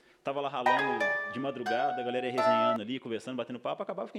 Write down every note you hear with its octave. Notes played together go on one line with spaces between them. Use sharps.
D#5 G5 A#5 B5
G#4
D5
F#5 G6
D4 E5